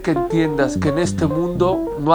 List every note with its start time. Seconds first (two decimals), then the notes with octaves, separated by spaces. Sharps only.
0.16 F4
0.30 A4
0.45 A#4
0.61 D4
0.76 F#2
0.87 C#5
1.05 G2
1.18 F2
1.31 C5
1.55 C2
1.73 E4
1.87 A#4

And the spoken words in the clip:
que entiendas que en este mundo no